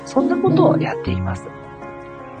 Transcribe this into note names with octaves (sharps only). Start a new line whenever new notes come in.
A#3 C4 C#4 F4 F#4
C3 D#3 B3 C4 D#4 E4
A#4
F#2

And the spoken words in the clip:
そんなことをやっています。